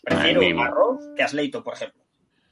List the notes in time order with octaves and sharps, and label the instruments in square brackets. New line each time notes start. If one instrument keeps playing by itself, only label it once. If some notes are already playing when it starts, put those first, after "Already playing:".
[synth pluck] G2 E3 G3 B3 E4 [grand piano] D4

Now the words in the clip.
Prefiero a Ross que a Slayton, por ejemplo.